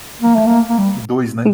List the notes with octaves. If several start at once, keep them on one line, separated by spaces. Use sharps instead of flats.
A#3
A3
A#3
A#3
G3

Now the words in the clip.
Dois, né?